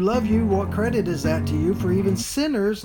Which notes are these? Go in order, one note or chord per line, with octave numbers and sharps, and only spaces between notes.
F2 A3
F2
F2
C#3
C#3
C#3
F#2 A#3
C#3
F#2
A2
A2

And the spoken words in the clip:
love you, what credit is that to you? For even sinners